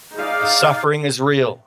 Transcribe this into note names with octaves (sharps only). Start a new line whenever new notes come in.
D#4 G#4 D5 F5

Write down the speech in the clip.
The suffering is real.